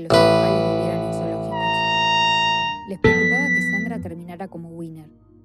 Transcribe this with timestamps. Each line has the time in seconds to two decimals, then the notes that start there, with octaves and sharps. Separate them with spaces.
0.11 A1 B4
1.54 A#5
3.04 F#2 F3 B3 A4 B6